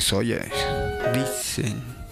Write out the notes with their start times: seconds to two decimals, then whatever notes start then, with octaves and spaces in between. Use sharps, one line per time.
0.51 G#4 C#5 F#5 G5
1.00 B3 C4 F#4 D#5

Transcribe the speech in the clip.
soya, dicen.